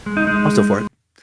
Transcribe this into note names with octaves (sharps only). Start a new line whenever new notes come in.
G#3
D#4
G#3